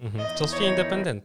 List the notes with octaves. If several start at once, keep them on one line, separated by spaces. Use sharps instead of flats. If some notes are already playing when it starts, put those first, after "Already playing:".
E2 D#3 D#5
C#5